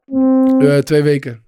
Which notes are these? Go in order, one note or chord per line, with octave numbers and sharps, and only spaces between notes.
C4